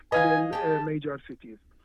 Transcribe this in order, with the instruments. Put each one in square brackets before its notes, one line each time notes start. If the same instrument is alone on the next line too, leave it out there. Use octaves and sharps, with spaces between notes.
[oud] B4 [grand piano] D#5 F5 G#6 [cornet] G#5
[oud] G4 G#4 [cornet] A5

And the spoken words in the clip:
لل major cities.